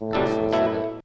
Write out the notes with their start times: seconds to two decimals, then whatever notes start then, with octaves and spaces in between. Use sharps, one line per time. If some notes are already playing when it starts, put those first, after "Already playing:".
Already playing: A2
0.13 C2 B2 G3 D4 A4
0.53 B2 A3 E4